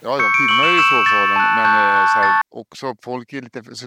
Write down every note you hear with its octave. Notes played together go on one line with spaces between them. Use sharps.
C#6 E6 G6 C#7
D7
C#6 E6 G6 F#7
E7
C#6 E6 G6 E7
C#6 E6 G6 A6
A5 C#6 F#6
A5 C#6 F#6 G6
A5 C#6 F#6
A5 C#6 A6